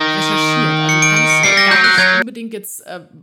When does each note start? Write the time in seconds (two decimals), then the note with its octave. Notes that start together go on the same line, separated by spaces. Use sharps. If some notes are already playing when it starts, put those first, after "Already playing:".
Already playing: D#3 A#6
0.89 C#7
1.02 D7
1.17 D7
1.30 C#7
1.43 G3 C7
1.57 A#6
1.71 F#3 G6
1.84 F#6
1.98 F#3 G#6